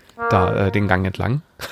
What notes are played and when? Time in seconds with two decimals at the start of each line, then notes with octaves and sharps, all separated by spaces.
0.19 A#3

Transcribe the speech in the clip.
da äh, den Gang entlang.